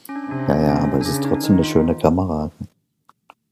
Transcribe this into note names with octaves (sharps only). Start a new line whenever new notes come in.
C#4
D4
C#4
C3 D4
C#4
D4
C#4
D4
C3 C#4
D4
C#4
D4
C#3 C#4
D4
D#4
D4
D#3 D#4
F4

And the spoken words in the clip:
Ja, ja, aber es ist trotzdem eine schöne Kamera.